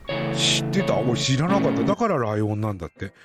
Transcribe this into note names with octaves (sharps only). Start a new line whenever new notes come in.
C#3 E3 A3 C#5
C#5
B2 A3 C#4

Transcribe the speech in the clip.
知ってた？俺知らなかった。だからライオンなんだって。